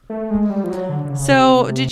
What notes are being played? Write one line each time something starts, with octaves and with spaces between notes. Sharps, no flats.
A3
G#3
G3
F3
F#3
D3
D3
C#3
C3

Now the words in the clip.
So, did